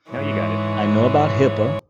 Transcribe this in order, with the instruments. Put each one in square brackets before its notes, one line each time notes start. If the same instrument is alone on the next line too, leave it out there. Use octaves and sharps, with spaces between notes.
[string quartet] G#2 E3 G#3 [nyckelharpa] C#5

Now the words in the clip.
No, you got it. I know about HIPAA.